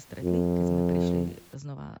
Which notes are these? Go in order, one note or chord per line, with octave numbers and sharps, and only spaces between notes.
F2